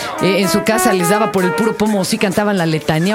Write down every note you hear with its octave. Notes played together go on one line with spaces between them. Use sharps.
D#4
E4
F#4
G#4
A#4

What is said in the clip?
Eh, en su casa les daba por el puro pomo, sí cantaban la letanía.